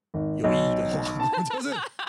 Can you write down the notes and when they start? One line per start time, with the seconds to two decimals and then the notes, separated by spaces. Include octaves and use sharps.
0.14 G#1
0.44 B1
1.20 A5